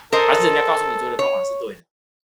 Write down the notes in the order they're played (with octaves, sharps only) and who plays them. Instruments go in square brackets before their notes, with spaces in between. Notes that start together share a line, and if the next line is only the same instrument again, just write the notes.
[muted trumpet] A4 [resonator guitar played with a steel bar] A#4 C5 D#5
[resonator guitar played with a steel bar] C#5